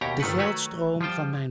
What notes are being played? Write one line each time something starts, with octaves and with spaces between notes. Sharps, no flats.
D#2 B2 G4 C#5 A#5
G1 D#3 A3 A4 B4 F#5
D#3 F#3 A3 F#4 B4 C#5
F3 G3 F4 G5 A5